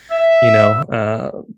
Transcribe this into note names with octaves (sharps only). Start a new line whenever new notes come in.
E5